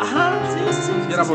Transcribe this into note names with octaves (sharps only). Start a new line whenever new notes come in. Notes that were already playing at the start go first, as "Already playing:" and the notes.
C3 G4
G#4
C3
G#4
D3 F4
G3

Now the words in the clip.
Ajá, sí, sí, sí. Sí, era sí, sí.